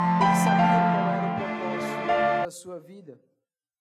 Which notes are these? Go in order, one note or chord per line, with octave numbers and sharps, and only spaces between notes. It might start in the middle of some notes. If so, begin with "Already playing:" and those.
Already playing: D3 F3 A3 A5 C6
G5 B5
G5
F5 A5
D3 A3 D4 F4
D5 F5